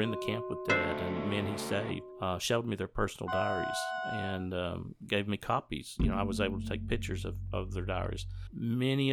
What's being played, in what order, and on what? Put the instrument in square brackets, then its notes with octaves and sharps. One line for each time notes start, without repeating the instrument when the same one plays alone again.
[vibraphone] F#4 D#5 C6
[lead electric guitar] C#2 A3 [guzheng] D4 C5 E5
[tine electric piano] E5 C6 [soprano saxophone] F#5
[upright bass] F#1 A3